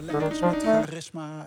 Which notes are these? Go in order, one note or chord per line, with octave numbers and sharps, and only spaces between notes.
D3 D#4
D#3 D4
D#4
F3 D4
D#4
A3 D#4